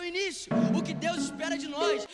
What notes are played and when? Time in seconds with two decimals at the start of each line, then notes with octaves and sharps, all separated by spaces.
0.51 D3 D#3 F#3 G3 A3 A#3
1.17 C#4
1.81 G#4 D#5